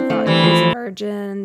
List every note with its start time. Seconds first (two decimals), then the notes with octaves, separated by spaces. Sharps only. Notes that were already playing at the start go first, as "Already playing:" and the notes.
Already playing: C4 D4 E4
0.10 A3
0.26 E3 G3
0.44 F3